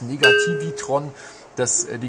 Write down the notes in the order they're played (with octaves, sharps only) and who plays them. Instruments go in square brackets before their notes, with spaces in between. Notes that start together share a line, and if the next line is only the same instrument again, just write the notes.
[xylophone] G#4 G6 E7